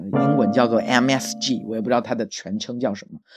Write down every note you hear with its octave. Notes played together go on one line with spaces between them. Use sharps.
C#3 A3 B3 D5 F5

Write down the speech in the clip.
英文叫做 MSG，我也不知道它的全称叫什么。